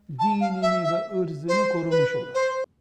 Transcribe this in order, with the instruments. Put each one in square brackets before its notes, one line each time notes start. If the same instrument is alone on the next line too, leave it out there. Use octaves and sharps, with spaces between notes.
[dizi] A5
F5
E5
E5
C5
B4
C5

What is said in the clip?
dinini ve ırzını korumuş olur.